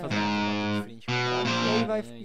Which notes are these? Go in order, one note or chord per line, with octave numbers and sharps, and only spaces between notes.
G#2
B2
A#2 C5